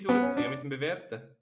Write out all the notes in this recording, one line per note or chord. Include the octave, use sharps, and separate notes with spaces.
B3
C#4
D4